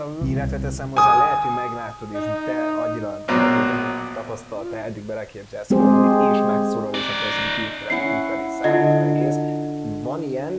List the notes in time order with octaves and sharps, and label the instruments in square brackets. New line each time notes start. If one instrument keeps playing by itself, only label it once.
[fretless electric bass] C2
[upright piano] G#5 D#6
[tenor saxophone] D#4
[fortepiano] A#1 B2 F#3 C5 D5 A#5
[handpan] G#3 C4 G4 G#4 C5
[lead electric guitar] D#4 D5
[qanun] C#4 E4 F#5 [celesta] C7
[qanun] D3 [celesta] F4 D#5